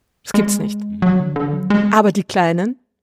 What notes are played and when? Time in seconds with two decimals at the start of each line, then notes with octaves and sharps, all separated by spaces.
0.34 G#3
1.02 F#3
1.20 D3
1.36 D3
1.53 F#3
1.70 G#3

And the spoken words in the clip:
Das gibt's nicht. Mhm. Aber die kleinen